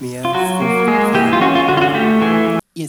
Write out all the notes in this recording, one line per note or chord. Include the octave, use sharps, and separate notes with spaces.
F4
F#3 F#4
A#3
G#3 G#4
E3 G4
F4
C#4 F#4
F4
D3 F#4
F4
F#4
A3 G4
E3 G#4